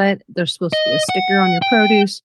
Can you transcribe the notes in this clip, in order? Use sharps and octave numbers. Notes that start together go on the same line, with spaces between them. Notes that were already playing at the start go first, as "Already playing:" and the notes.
D#5
F#5
G5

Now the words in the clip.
it. There's supposed to be a sticker on your produce,